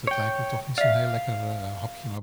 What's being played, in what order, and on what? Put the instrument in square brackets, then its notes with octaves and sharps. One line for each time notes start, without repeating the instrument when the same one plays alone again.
[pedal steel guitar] C#5 G5
[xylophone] D5 E5 [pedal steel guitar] F5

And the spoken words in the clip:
het lijkt me toch niet zo'n heel lekker hapje, maar